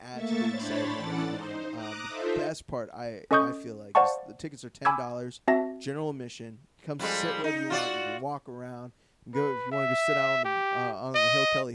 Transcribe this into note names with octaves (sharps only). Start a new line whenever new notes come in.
A3 A#3 E5 C#6 A6
A2 D4 C5 C#5 B5 A6
E3 C#4 A4 D5 F#5 A6
D#4 C5
A#5 D6 D#6 F#6
D#4 F4 A4 C5 E5
C#4 A4 D#5 C#6 D#6 G6
C5 D5 F5 F#5 A5 C#6
G#5 B5 D6 E6 G#6
C4 F#4 E5 A5 A#6
F2 G3 G#3
D#4
F4 F#4 D5
B4
E5
G4
D#5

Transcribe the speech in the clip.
add to the excitement of the game. Um, the best part I I feel like is the tickets are ten dollars. General admission. You come sit wherever you want. You can walk around. You can go if you want to go sit out on the uh, on the Hill Kelly